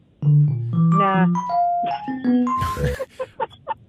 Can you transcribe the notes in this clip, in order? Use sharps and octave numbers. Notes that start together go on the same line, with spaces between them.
D3
A#2
E3
D6
F3
B5
F5
G#5
C4
B3
C6
C#2